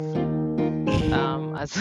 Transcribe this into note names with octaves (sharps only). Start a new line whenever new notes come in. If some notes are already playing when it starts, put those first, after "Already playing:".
Already playing: D#3
D#2 C4 F4
D#3 F4 A#4
G#4 C5
D#3
F4 A#4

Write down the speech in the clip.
flu. ähm, also